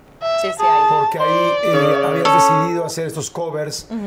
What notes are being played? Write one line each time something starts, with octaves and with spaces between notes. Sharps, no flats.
E5
G#4 A5
C5 D5
C#3
C#4 A4